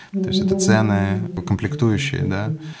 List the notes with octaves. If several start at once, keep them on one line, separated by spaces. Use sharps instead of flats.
G3
F#3
G3
F#3
G3
G3
F#3
F3
D3
C#3
D3
D#3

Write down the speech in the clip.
то есть это цены комплектующие, да,